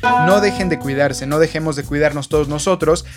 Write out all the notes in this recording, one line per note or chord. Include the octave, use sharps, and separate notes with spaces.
B3 B4